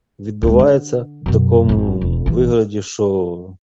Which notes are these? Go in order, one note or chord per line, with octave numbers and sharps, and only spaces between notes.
D2 G#3
D3
F#2 B2
G#1 F2
E1
A1 E3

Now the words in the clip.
відбувається такому вигляді, що